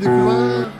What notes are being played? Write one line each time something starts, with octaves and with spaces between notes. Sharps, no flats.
B2